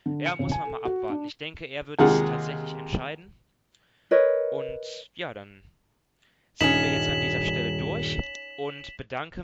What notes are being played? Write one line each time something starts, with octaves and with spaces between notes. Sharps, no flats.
D3
C#7
C#3
G#5
A4
F#4
D4
D#2 C3 G#3 F4 G#4 F#5
A#4 B4 C#5 D#5
D#1 G2 C#4 D#4 B6 E7 F#7